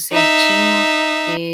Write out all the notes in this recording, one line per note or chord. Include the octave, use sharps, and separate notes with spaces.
D#4 E5